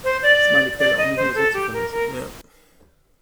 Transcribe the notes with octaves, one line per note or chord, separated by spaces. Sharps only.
C5
D5
D5
D#5
C5
A4
G4
A#4
A#4